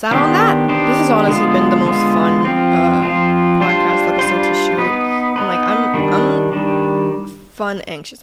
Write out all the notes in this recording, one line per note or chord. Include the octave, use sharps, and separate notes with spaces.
D#3 B3 D4 G4 C5
D#3 B3 D4 G4 C5
D3 G#3 B3 F4
D3 G#3 B3 F4
F3 C4 F4
F3 C4 F4
G3 D4 F4 C5
G3 D4 F4 C5
B3 D#4 B4
B3 D#4 B4
D#3 G3 D4
D#3 G3 D4